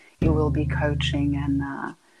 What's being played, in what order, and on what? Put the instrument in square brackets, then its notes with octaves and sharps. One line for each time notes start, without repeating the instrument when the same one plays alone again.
[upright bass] D#2 C3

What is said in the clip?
it will be coaching and uh,